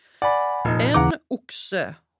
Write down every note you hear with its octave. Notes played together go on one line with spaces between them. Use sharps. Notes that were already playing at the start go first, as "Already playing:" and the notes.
D5 F#5 G#5 B5
F1 A#2 D#4
D#2 C#3 E3 F#5 A#5 D6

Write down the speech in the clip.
En oxe